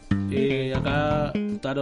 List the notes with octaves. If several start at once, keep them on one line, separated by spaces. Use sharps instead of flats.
G2
A3
C3
D#1
G#1
F1
G#3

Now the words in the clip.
Eh, acá